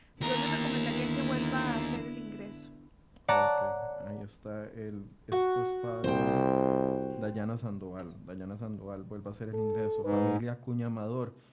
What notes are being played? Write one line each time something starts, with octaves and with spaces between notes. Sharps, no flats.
D#2 D3 B3 E4 A#4
C#5 D5 F#5 A5 A#5
F#4
C2 C5 G5
A4
G#2 B4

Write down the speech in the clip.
yo le recomendaría que vuelva a hacer el ingreso. Ok, ahí está. El, esto es para Dayana Sandoval. Dayana Sandoval vuelve a hacer el ingreso. Familia Cuña Amador.